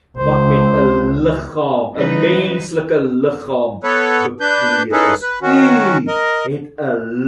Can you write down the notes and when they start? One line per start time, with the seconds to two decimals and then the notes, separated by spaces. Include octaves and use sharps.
0.18 C#2 C5
1.94 C#3 E3 G3 D#4 B4
3.84 B3 A4 B4 C#5
4.41 D4 B4 G6
4.92 C#4 D#4 E4 G#4 A4 B4
5.22 B4
5.42 D#3 C#4 F#4
6.08 A#4 D#5